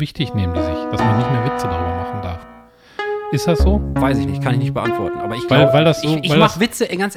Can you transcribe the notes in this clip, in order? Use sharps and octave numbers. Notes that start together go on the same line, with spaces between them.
B3
D#4
A#1 A5
G#4
C#2
C#3
F4
E5